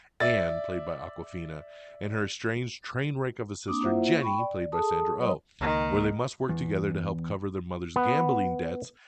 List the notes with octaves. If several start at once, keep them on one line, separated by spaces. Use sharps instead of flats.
D5 E5 A6
A#3 C4 D4 D6 D#6
A#3 E4 F4 C5 E5 F#5
G5 B5 C#6
D5
G#4 A4 A5 D#6
F#3 C#5 D#5 D#6
C#2 D#3 A#3
E2
B3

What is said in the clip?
Anne, played by Awkwafina, and her estranged train wreck of a sister, Jenny, played by Sandra Oh, where they must work together to help cover their mother's gambling debts.